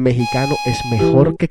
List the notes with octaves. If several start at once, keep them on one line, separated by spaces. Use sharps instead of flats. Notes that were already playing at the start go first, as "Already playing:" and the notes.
G#5
E3 G4